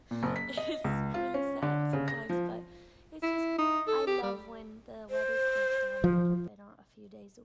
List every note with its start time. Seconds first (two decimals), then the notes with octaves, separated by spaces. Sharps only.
0.11 A#2
0.23 F#1
0.36 B6
0.57 D#5
0.84 C#2
1.14 F4
1.34 C#4
1.63 D3
1.93 C#3
2.08 A#6
2.30 F3
3.23 E4
3.58 D#4
3.88 A4
4.07 G4
4.22 G3
5.10 C5
6.04 F3